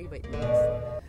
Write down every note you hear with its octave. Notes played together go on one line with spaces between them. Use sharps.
A#3
D3
B2